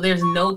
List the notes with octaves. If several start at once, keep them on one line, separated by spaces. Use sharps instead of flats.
C#6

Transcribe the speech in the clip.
there's no